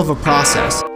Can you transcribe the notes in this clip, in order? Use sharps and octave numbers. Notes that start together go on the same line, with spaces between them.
F#3 A#3 D4 A#4 B4 D5
C#5
D#4 D5 C#6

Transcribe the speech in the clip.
of a process.